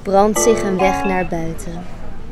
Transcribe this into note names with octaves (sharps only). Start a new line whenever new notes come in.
A3 F4 D5 A5
C#4 F#5 G#5
E7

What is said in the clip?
brandt zich een weg naar buiten.